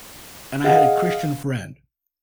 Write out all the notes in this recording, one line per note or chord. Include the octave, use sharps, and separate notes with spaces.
G#4 D#5 F5 F#5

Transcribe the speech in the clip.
and I had a Christian friend